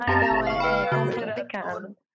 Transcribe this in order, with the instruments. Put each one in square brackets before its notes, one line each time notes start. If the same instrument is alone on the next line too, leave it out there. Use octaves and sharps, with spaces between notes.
[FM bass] F#2 [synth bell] C4 G4 [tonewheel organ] A5 A#5
[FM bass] F#1
[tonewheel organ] F5 [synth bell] C#6 C7
[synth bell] B4 G5 B5
[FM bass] C#3 [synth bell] F#4